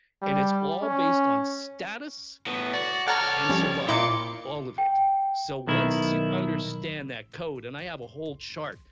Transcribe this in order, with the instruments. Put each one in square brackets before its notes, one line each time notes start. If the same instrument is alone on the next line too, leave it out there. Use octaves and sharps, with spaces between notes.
[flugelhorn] G3
C#4
[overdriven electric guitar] A2 B3
[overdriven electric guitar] F#4 [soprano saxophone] D5
[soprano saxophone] A4 [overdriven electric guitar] C#5 D5 [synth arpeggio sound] F#5 A#5 [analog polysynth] F6
[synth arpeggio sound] F3 G3 C#4
[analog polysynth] A#2 D6 C#7 [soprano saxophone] C4 [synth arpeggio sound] E4 D#5 [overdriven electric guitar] C6
[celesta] G5
[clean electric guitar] B1 D#3 E4